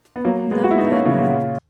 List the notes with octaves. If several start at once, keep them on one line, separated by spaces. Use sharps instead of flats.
B3
F#3 A#3
G#3 B3
F#4
E4
B3 D#4
A#3 C#4
C#3 E3
A#2 C#3